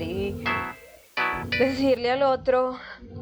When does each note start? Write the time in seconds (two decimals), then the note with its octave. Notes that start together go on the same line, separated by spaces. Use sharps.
0.46 B2 F#3 B3 E4 C5 E5
1.17 B2 F#3 B3 E4 B4 D5
1.52 B4 D5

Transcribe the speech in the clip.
y decirle al otro